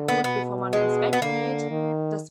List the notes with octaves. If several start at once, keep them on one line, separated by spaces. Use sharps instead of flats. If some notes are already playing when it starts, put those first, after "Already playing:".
Already playing: D3
B3
B2 B3
G#3
B3
D3 A#3
D#3